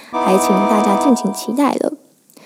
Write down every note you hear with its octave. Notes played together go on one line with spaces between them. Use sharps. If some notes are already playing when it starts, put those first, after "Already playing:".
B3 D#4 E4 D6